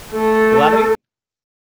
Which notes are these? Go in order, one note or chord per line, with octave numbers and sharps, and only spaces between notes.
A3 A4